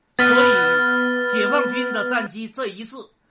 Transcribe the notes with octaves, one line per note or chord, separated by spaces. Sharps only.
B3 B4 F6 A6